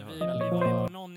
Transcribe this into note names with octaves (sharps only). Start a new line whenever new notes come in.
F3 D#5
A#2
C#5
F3
A#2 C5